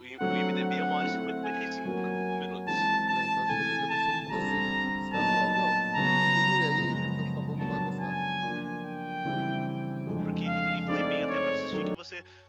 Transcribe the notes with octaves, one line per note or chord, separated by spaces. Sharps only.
D3 F#3 A3 C4 F#5
F#5
A3 C4 E4
G#5
F#3 A#3 C#4 F#4 A#4 G#5
E3 G#3 C4 A5
A5
C3 E3 A3 G#5
A5
D3 G3 C4 F4 A4 A#5
A#2 F#3 B3 D#4 A5
A5
C#3 F#3 B3 A#5
F#2 C#3 F3 G#3 B3
F#3 B3 D4 F4 A#4 A5
G#5
F3 A#3 D4 F4
G5
C#3 E3 G3 C4 E4
F2 D3 F3 G#3
F5
A3 C4 D#4 G#4 D5
C#5
D#3 F#3 A3 D4